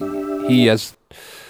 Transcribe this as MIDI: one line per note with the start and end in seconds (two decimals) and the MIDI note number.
0.01 0.65 62
0.01 0.65 67
0.01 0.65 76